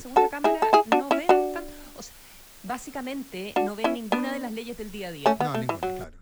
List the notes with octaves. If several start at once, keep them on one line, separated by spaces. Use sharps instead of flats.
F#4 A4
E4 G#4
A4
E4 G#4
D4 F#4
C#4 E4
D4 F#4
D4 F#4
C#4 E4
B3 D4
A3 C#4
B3
A3
E3
F#3